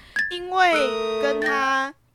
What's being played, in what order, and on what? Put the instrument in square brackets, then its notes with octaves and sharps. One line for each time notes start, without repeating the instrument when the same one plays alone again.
[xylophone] G#6 A6
[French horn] A3 [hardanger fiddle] A#4 D#6 [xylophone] E6 F#6 D7
[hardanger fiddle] G5 [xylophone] A6 A#6